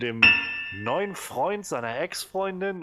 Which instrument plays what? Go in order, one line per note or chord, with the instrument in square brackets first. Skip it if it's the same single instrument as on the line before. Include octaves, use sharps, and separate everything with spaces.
[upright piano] A6 E7 F7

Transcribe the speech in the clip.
dem neuen Freund seiner Ex-Freundin